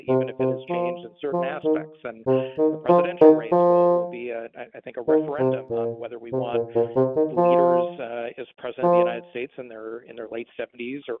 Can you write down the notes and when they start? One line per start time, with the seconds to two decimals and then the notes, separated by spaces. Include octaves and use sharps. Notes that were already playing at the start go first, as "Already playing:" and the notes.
0.09 C3
0.40 C3
0.70 F3
1.33 F3
1.64 D#3
2.27 C3
2.58 D#3
2.89 F3
3.21 D#3
3.52 F3
5.08 D#3
5.40 C3
5.71 A#2
6.33 C3
6.54 A#2
6.76 A#2
6.96 C3
7.16 D#3
7.37 F3
8.83 F3